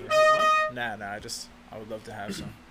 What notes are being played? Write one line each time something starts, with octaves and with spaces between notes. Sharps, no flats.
D#5
D#5